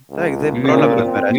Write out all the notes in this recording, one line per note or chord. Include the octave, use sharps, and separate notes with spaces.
C#2
A#2
C4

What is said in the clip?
Εντάξει, δεν ναι, πρόλαβε να περάσει.